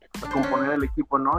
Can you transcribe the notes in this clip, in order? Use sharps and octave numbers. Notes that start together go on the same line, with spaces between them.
D4
C5
D4
C#4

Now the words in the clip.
a componer el equipo, ¿no?